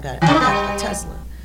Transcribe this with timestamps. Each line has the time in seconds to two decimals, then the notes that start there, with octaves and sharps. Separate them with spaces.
0.22 D#3
0.28 C3
0.34 D#4
0.40 B3
0.47 G3